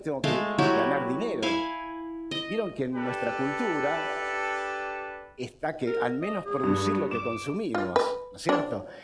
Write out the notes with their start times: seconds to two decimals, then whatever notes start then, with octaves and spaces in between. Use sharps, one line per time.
0.24 G#3 A3 F5 A5
0.58 F#3 E4 F#4 G4
1.42 E4 F5 G#5
2.31 D#5
2.94 D4 G4 A4 B4
5.87 A#4
6.22 D#5
6.45 G#4
6.63 G2
7.11 D6 E7
7.75 F4
7.96 B4
8.49 D4